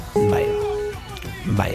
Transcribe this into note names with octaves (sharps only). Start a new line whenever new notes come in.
G#4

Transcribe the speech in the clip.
Bai. Bai,